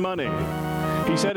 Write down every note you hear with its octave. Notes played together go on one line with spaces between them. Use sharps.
D#2 D#3 F#3 D#5
E5
F#5
F#5
D#5
D#3 A3 C4 C5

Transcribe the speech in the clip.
money. He said